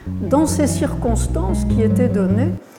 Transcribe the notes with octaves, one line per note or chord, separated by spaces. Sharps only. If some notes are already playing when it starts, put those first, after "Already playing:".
F#2
E3
F#2
E3
B1
B1
B1
G#3
G#2
F#3
F#3
G#2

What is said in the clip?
dans ces circonstances qui étaient données